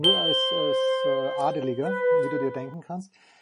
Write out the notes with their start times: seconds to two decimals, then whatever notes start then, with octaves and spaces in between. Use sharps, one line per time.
0.04 C5 G7
1.85 B4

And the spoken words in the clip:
nur als, als äh, Adeliger, wie du dir denken kannst,